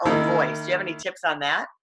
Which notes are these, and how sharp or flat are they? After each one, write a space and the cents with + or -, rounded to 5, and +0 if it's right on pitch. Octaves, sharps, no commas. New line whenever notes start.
D#3 -20 A#3 -35 E4 -5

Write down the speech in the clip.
own voice? Do you have any tips on that?